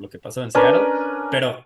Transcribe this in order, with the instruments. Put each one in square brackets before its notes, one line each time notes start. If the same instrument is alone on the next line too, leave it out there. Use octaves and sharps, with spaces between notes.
[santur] C#4 D4 A#4 B4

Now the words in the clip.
lo que pasó en Seattle. Pero